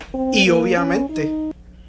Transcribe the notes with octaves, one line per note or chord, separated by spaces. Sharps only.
C4
A#3
C#4
D#4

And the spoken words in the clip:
Y obviamente,